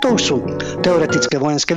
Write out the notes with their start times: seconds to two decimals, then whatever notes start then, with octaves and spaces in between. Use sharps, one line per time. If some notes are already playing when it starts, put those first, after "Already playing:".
Already playing: G#5
0.09 F#2 D3 F#3 B3
0.42 F#2 D3 F#3 B3
0.77 A#2 F#3 B3
1.09 A#2 F#3 B3 F6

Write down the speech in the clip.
To už sú teoretické vojenské.